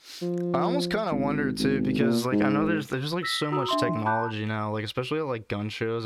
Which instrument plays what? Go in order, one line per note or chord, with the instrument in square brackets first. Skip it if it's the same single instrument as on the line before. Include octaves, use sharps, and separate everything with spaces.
[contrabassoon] F3
G#1
G#1
A#2
G#2
[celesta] E6 A#6 B6
F#4 A#5 D#6 E6
D4 E5 C6
A5 B5 D6 F#6 G6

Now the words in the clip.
I almost kind of wonder too because like I know there's there's like so much technology now, like especially at like gun shows.